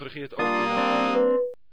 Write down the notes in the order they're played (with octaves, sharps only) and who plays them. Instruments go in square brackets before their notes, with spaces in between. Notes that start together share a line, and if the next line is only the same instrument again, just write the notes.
[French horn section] G3 A#3 [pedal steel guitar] D4 F4 [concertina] D#6
[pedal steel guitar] C4 D4
[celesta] B4